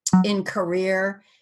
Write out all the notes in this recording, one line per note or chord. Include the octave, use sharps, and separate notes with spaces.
F#3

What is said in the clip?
in career.